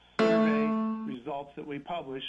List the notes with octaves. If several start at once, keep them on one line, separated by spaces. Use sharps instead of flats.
A3